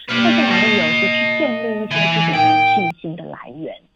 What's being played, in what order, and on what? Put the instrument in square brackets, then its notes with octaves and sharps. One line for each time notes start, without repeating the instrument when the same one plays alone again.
[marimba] B2 A#3 F6 [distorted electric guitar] G3 B4
[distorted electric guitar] D#5 A5
[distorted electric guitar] E3 G#5 [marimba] E5
[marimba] A#2 D#4 G#6 [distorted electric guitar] G5